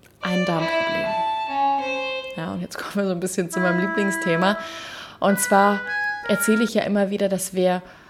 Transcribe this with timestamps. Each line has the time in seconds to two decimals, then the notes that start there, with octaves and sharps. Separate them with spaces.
0.22 D5
0.57 E4
1.05 A5
1.49 C#4
1.80 C5
3.53 E4
5.28 B4
5.87 G#5
6.24 A#4